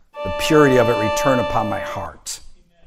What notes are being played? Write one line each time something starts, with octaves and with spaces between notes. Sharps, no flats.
D5 A5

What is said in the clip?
the purity of it return upon my heart.